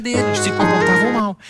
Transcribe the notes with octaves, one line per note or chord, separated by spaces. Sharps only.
G#2 G#4 A#4
F#4
F3 G#3 D#4 G#4
A#4
G#4